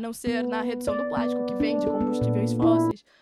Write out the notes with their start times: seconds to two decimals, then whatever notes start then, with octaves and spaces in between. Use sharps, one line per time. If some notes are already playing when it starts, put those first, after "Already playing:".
0.27 B3
0.87 D5
1.17 B3
1.60 D4
1.87 A4
2.01 B3
2.21 A#2
2.62 E4